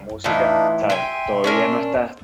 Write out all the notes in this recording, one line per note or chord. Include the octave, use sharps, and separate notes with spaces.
A2 E3 D4 D#4 F4
E5 G5 G#5 C6
C#4 D4 A#4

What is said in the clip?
música, ¿sabes? Todavía no estás